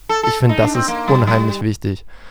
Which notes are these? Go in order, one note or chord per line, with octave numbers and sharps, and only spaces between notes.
A4
A4
D#4
D4
C4
A#3
G3
G3